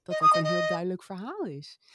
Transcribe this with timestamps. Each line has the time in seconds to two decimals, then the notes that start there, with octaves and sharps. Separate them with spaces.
0.10 D#5
0.21 D#6
0.32 D#5
0.43 D#5